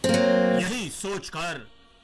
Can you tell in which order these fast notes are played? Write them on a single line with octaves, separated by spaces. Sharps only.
C4 A#3 F#3